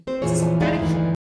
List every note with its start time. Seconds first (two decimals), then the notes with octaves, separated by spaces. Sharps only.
0.07 C4 C5
0.22 F2 A#2 E3 F4 G#4 C#5
0.61 G#3 D#4 E4 G#4 D5 F5
0.79 D2 G2 B2 D#3 E3